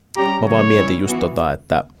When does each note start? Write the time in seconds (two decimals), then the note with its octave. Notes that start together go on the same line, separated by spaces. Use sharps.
0.17 G3 C#4 G4 A#5
0.46 C#3 F#3 A#3 C#5
0.77 G3 C#4 E4
1.06 E3 B3 F#4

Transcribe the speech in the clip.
mä vaan mietin just tota, että